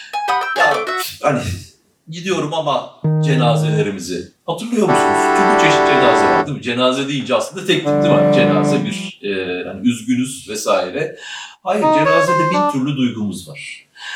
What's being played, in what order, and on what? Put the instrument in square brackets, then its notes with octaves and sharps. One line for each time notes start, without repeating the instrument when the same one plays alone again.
[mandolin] G#5
G4 F#5 B5 D#6
G5 E6
G#4 C#5 A5
A3 D6
F#4 E5
[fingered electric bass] D#3
[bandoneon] G3 D4 E4 F#4 G4 A4
[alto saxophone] D3 [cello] F3 G3 [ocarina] D5
[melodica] D#4
C#5
C5
D4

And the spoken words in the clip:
Ya hani gidiyorum ama cenazelerimizi hatırlıyor musunuz? Türlü çeşit cenaze var değil mi? Cenaze deyince aslında tek tip değil mi? Hani cenaze bir e, hani üzgünüz vesaire. Hayır cenazede bin türlü duygumuz var.